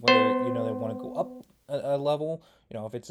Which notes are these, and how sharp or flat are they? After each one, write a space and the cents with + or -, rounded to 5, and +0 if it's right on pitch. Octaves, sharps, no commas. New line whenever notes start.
B3 +35 C5 +0